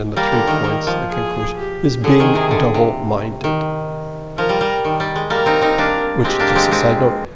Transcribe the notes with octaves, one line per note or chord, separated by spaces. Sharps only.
G3 A#3 A#4
D3
D#3
D#3
F3
G#4
G4
D3 G#4
D#3
C3
D3
C3
D#3
F3 A#4
G3
G3
D#3
G3
G#3
G3 A#3 A#4
C4 D#4
C4 D#4
A#3 D4
G#3 C4 G4
A#3 D4
A#3
G#3 C4
G#3 C4